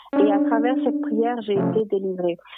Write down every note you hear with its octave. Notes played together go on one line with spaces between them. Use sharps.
C#4 D4
C3 F3 A3 C#4